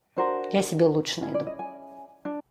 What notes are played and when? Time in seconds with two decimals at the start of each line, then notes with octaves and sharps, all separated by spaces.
0.16 D4 F#4 A#4 C5
1.21 C#4 E4 G#4
1.34 D5
1.47 D#5
1.59 G#5
2.25 D4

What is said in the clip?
Я себе лучше найду.